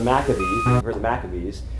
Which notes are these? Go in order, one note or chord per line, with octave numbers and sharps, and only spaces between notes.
G#4
D#6
B2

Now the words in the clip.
Maccabees, you've heard the Maccabees,